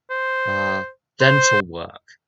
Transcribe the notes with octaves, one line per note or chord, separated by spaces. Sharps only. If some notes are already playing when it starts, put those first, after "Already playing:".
C5
C5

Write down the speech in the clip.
uh, dental work,